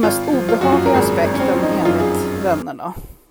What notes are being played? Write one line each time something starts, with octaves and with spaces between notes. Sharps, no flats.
G#1 F4
F3
F4
F#2 F#4
F4
A#4
G#1 G#4
G#1
C#4
C4
F3
D#4
F#2 F4
G#4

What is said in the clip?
mest obehagliga aspekten enligt vännerna